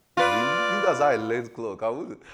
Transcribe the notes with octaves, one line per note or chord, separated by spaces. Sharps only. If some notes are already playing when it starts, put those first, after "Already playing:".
F4 B4 D5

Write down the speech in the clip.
Really? If that's how I learned clock, I would,